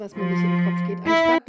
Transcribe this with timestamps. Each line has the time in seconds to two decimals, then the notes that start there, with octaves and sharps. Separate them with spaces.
0.16 F3
1.07 E4